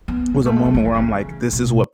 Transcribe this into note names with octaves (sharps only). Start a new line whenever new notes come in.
B3
G#3
A3
G#3
F#3
A3
E3
C#3
B2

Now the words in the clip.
was a moment where I'm like, this is what mm.